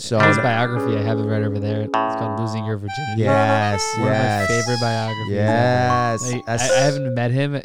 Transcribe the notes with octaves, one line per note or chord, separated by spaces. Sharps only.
G3 D4
C#4 G#4 B4
A2
G5
C#4
C#4
D#5
A4
G5
E5
G#5
G#5
B5
D4
C#6
G5
C5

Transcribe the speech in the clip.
So his that- biography, I have it right over there. It's called "Losing Your Virginity." Yes, One of my favorite biographies. Yes. Like, I, I haven't met him.